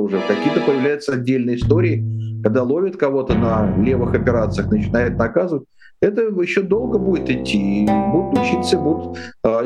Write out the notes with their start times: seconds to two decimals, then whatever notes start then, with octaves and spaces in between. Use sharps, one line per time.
0.11 B3 E4 G#4 A#4 D5 E5
1.61 A2 A#3
3.29 G1 F#2 A#2 F#3
6.72 C2
7.87 G3
8.35 F2 B3